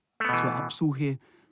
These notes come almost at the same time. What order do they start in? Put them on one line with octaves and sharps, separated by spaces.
A3 B3 B2 E3